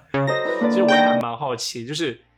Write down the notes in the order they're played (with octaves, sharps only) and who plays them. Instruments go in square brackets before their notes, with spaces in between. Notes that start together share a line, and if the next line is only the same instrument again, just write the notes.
[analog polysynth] C#3
[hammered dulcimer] F#3 A#5 [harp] A4 C5 D#5 [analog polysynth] A#6
[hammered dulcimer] G3 [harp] E4 B4
[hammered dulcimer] D3 [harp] A#3 B4 D5
[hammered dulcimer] D#3 [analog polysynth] G5 G6 A#6